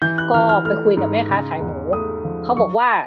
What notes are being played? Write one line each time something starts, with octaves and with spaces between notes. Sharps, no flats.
E3 G6
F#6
E3 F6
F6
A3 F6
G#2
C#3
E2
A3 D#6
F3
F#3 C#6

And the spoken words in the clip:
ก็ไปคุยกับแม่ค้าขายหมูเขาบอกว่า